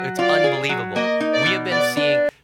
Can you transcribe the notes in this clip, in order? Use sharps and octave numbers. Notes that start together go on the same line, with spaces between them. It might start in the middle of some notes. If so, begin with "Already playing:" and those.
Already playing: F#3
F4 D5
G#4
F#3
A#3 D#5
D#4
D5
B2
B3 D5
D4